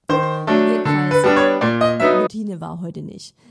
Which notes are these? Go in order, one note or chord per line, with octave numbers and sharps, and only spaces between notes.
D#3 C5
F#3 A3 D4
D3 A4
B4
G3 B3 D4
C#5
A#2 D5
D#5
F#3 B3 D#4 E5